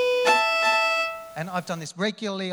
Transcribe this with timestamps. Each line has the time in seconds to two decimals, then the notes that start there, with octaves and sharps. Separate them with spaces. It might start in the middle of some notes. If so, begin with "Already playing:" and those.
Already playing: B4
0.25 E5 A5
0.62 A5